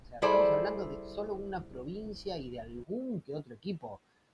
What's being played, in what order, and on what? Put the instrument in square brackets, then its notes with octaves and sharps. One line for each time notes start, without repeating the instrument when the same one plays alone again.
[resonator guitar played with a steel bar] G3 E4 G#4 A4 C5 D5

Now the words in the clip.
O sea, estamos hablando de solo una provincia y de algún que otro equipo